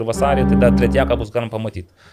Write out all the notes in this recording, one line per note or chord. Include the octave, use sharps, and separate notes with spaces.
C#2 C#3 G3